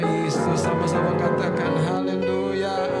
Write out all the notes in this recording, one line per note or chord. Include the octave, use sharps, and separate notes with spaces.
A1 G#4
G2 D#3 F#3 A#3
A1 B4
G2 D#3 F#3 A#3 C5
A1 C5
G2 D#3 F#3 A#3 B4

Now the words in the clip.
Yesus. Sama-sama katakan haleluya,